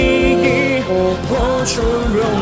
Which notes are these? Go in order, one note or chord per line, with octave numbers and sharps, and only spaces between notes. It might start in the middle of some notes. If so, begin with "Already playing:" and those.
Already playing: A#3 D4 F4
F3
F#3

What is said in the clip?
意活出荣